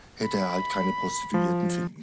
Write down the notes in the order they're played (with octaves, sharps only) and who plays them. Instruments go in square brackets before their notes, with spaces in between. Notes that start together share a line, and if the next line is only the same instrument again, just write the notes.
[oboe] B5
[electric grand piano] F3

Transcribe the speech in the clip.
hätte er halt keine Prostituierten finden